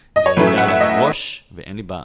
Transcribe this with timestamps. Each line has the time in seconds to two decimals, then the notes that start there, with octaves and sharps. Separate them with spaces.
0.16 D#5
0.26 C#5
0.37 A2 F#3 A3 C#4 B4
0.47 E5
0.58 F#5
0.68 E5
0.80 D#5